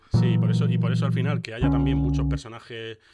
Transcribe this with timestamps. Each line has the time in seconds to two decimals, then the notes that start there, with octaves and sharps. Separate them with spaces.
0.14 A#2 E3 F#3
1.61 C2 D3 C#4